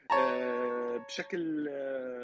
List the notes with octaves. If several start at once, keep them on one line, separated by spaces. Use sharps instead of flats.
C#5 A5 A#5